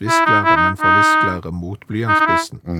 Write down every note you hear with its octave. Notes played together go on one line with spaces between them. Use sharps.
E4
D#4
E4
D#4
D#4
D#4
D#4
E4